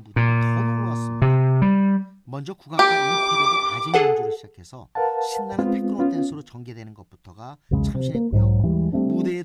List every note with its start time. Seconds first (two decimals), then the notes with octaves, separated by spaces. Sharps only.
0.16 A#2
1.22 C3
1.62 G3
2.79 G4 D6
3.94 G#4 A4 F#5
4.95 A#4 B4 F5 F#5 A5
5.59 G#3 B3 C4 F4
5.99 B3 C#4 F4
7.71 B1 E2 C#3 G#3
7.94 C3
8.14 A#3
8.32 B1 G#2 D#3 F#3
8.63 D#2 E3 G3 G#3
8.92 G3 A3 C4 D4